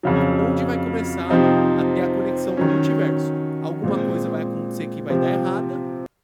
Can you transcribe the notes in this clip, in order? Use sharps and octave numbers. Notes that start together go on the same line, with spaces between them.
F2 C#3 F#3
C3 F3 C4 D#4
D#3 F#3 C#4
A#2 G#3 C4
C3 F3 C4